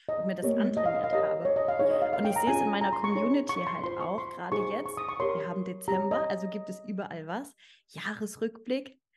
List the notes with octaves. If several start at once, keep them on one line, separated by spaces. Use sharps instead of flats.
D#5
G4 A#4 C#5
D#5
F5
D#5
F5
G4 A#4 C#5 D#5
C#5
D#5
F5
D#4 G#4 C#5
D#5
F5
F5
G5
A#5
C#4 F4 G#4 C#5 G#5
A#5
C6
C#6
D#4 G#4 C#5
C#6
C6
F4 C5 C6
C#6
C6
D#4 G#4 C5 C#6
C#6
D#6
C#6
G4 A#4 C#5 C6
G4 C#5 A#5
D#5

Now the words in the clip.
und mir das mhm. antrainiert habe. Und ich sehe es in meiner Community halt auch, gerade jetzt. Wir haben Dezember, also gibt es überall was. Jahresrückblick,